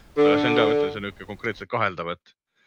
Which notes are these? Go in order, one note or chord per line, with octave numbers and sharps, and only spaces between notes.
D3